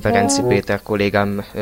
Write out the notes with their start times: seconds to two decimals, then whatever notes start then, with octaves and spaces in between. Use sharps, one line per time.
0.08 A#3
0.23 C#4
0.38 B2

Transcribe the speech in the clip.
Ferenci Péter kollégám,